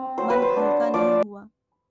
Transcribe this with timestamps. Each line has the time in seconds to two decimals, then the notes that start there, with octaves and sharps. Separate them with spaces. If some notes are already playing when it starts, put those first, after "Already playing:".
Already playing: C4
0.18 F#3 C5
0.30 B4
0.42 C5
0.56 B3 D4
0.94 F3 D5